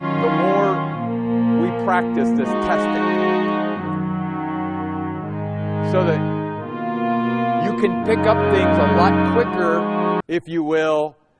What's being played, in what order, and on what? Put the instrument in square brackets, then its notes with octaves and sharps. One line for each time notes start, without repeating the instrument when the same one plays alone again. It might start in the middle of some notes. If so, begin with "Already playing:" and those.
Already playing: [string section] D#3 F#3 C#4 F4
A#2 F3 A#3
F3 G#3 D#4 F#4
F#2 D#3 F#3
G#2 D#3 G#3 D#4
B2 A#3 F4
F#2 C#3 G#3 D#4
F3 G#3 D#4 F#4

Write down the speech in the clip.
the more we practice this testing. So that you can pick up things a lot quicker, if you will,